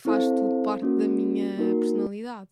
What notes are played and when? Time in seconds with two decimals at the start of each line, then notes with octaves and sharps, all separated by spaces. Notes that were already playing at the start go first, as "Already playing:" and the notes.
0.05 C4 E4 A4 C5 F5
0.82 A#3 C#4 F#4 A#4
1.58 A#3 D#4 F#4 A#4